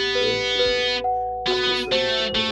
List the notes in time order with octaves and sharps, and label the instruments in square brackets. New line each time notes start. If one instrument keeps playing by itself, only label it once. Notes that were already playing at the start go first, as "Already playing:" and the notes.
Already playing: [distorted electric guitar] B3 [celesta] G4
[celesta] B4
B4
F#5
[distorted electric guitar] B3 [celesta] F#4
[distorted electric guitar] A3 [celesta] C5
[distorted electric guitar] A3